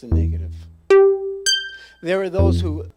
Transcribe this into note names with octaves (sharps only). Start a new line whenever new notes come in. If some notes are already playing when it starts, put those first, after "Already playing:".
E2
G4
G6
F2